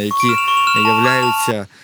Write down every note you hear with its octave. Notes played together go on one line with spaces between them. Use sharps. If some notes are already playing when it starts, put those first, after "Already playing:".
C#6
D7
F6 E7
F7
C#6 G7
F7
F6 E7
F7
A5
D6 F6
A5 F7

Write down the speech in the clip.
які являються